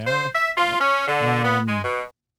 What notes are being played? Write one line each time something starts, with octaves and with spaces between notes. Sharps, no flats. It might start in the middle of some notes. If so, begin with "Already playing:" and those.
C5
E5
F4
C#4
D3
B3
G#3
B2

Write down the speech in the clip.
I have. Yep. Um,